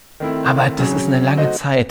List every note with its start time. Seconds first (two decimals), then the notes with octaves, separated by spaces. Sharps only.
0.20 D#3 A3 C4 E4
0.79 C#3 F#3 C#4 G#4 C#5
1.37 A3 D#4 F#4 C5 D#5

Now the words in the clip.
Aber das ist eine lange Zeit.